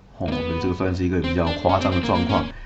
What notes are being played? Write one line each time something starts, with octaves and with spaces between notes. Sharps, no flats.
A#3
B3
C4
D4
C#4
C4
C4
A#3
A#3
C#4